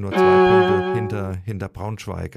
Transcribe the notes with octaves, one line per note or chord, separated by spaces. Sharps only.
F#3 G#5